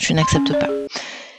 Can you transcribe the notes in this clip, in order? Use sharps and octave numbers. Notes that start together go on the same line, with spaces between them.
C6
C#4
D5
G#4